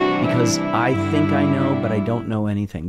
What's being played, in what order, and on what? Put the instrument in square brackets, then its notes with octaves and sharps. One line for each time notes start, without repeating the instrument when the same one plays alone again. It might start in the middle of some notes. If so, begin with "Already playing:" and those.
Already playing: [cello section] C3 E3 G3 D4 F#4
E4
G2 D3 G3 D4
E4